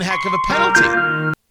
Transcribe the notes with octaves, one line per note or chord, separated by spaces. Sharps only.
C6 C#6
G3 A#4
A#3 F4 G6
D#3 F6